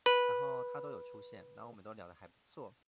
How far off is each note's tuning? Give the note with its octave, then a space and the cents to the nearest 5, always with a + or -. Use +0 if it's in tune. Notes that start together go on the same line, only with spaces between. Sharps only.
B4 -10